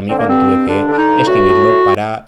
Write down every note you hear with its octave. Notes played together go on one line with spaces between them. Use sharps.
D3 C4
A#3
G2 C4
G2
D3 D4
D3 D4
D#4
G2
A2 F#4
A2
A2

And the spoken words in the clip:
a mí cuando tuve que escribirlo para